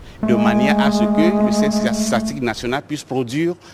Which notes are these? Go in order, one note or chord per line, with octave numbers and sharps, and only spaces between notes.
G#3 A3